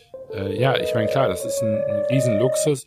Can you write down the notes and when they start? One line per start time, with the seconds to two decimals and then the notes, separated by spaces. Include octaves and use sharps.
0.14 C5
0.30 A4
0.36 A#4
0.58 B4
0.80 D#5
0.96 D5
1.02 C#5
1.24 C5
1.40 C#5
1.57 C#5
1.74 D5
1.90 D5
2.12 D#5